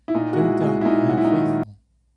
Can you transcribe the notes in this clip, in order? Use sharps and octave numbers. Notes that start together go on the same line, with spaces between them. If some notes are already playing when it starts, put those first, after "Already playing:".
E4
A#2 D#4
F#4
G#3 E4
G#3
E4
A#2 D#4
F#3 F#4
E4
D#4
D#3 E4